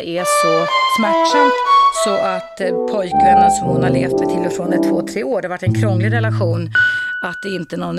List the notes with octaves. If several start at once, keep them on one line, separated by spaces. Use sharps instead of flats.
D5
C6
E4
B4
C#6
E5
B3 F#4 A4
D2 G#3 G5
D#2 C3
A2 F3 D4 E4 G4
E3 G3 C#4 D4 E4
A2
F#6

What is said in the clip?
är så smärtsamt så att eh, pojkvännen som hon har levt med till och från i två, tre år, det har varit en krånglig relation, att det inte är någon